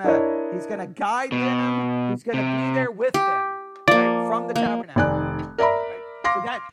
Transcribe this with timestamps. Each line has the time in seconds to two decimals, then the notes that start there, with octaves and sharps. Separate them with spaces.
0.04 D4 E4 A#4 C#5 D#5
1.32 B2
2.34 C3
3.14 G4
3.88 F3 A#3 D5
4.56 A#3
4.96 F1 D#3 D5 G#5 F#6
5.58 A#4 D5 E5 A#5 B5
6.24 F5 C6 D6 A#6